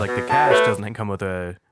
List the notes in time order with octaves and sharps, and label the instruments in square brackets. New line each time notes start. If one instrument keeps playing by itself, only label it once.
[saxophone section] B2
[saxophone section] B2 [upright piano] A5
[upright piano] C#5
[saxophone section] A3 [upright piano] B4